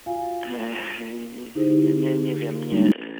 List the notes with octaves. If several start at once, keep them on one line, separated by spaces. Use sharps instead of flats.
F4 F#4 F5 G#5
D3 D#4 E4 G4 G#4 C5
G3 G#3 A#3 D4 D#4 F#4